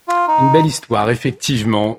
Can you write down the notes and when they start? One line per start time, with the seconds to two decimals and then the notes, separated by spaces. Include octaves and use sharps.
0.08 F4
0.28 D#4